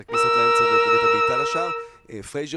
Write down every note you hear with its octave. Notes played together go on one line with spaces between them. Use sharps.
A#4 E6